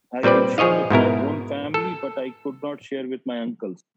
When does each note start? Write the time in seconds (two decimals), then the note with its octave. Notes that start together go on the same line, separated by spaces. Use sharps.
0.23 A#2 G3 C4 B4 D5
0.58 F3 G#4 C#5 D#5 F5
0.90 G#2 B2 E4 A#4
1.74 A4